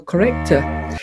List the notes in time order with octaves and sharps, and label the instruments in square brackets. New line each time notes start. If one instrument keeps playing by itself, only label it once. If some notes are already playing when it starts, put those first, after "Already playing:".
[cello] D#2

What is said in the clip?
corrector.